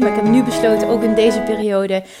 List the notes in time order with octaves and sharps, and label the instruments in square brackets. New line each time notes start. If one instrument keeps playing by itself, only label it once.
[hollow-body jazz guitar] G#3 [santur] G#4
[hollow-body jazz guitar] D#3
E4
G#3
E4
B3